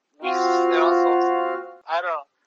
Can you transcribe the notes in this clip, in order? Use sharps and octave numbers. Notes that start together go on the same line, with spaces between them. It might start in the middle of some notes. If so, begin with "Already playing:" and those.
C4 F4 F#4 F5 F6